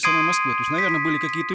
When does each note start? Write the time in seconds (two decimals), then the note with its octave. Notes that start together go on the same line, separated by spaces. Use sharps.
0.03 C6 D#6 G#6 C7 D7 D#7
0.78 B6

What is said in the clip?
самой Москвы, то есть, наверное, были какие-то